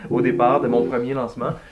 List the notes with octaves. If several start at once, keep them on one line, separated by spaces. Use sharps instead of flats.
D3 F3 C4 F4
F3 C4 G4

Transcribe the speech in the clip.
au départ de mon premier lancement.